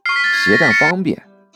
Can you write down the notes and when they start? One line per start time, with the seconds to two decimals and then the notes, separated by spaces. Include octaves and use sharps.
0.06 C#6 F6 C7
0.16 B6
0.24 A6
0.33 G#6
0.43 A6
0.52 A#6
0.62 B6
0.71 C#7